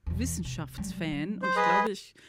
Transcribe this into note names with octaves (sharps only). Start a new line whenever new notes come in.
E2 B2
B2
F#3 G3
C5
G#4 B4 D#5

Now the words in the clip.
Wissenschaftsfan. Und ich glaube, ich,